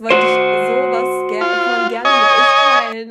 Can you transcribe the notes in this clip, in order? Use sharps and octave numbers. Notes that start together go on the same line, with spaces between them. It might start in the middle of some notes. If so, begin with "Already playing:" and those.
F#4 C5
F4
C#5 D#5 G#5